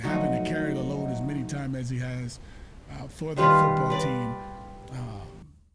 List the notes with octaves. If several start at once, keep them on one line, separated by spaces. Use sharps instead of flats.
F3 F#3 A3 D#4 F#4
D#3 G3 F4 B4
B4 D5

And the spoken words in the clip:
having to carry the load as many times as he has uh, for that football team, um,